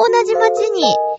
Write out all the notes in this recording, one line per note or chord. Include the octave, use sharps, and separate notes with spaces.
F#4
A4 C5 F5
A#4
D#5 G#5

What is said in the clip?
同じ町に